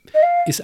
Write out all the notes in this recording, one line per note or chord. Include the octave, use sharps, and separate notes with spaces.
D#5
F5